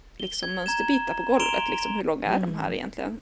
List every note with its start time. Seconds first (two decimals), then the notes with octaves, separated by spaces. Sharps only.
0.20 G7
0.43 G#6
0.66 A#5 G#6 E7
1.39 A#5 C6 D7 E7 F7 G7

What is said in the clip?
liksom mönsterbitar på golvet. Liksom, hur långa är de här egentligen?